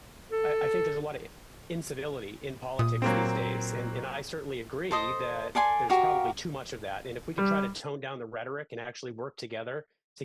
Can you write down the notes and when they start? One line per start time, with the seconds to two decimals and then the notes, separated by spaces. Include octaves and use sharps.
0.32 A4
2.79 A#2 D#6
3.02 F#3 A#3 C4
4.91 A4 C5 D#5 D#6
5.55 A4 D5 G#5 C6
5.89 F#4 G4 A#4 F5
7.38 G3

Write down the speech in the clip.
I, I think there's a lot of incivility in politics these days, and and I certainly agree that there's probably too much of that. And if we can try to tone down the rhetoric and actually work together to